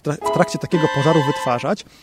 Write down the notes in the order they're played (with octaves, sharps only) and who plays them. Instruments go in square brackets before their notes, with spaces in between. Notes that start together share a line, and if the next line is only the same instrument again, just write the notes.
[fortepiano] G#4 E5 B5
[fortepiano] D4 [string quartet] C5 A5 B5